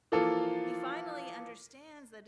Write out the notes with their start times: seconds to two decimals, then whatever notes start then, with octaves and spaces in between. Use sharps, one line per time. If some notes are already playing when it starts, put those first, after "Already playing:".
0.12 E3 F3 A#3 F4 A4